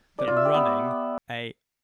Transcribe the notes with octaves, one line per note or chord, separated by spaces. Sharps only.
D5
F4
E5
G4
B3